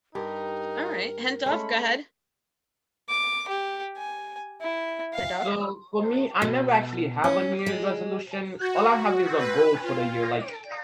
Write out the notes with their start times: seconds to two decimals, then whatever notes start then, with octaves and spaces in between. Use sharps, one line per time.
0.15 G2 D#4 G4 A#4
1.46 G#3 A3 C#4 B5
3.09 D6
3.49 G4
3.97 G#5
4.61 E4
5.13 F5
6.42 B2
7.24 C#4
7.67 G#3
8.60 F#4
9.38 B4
9.83 F4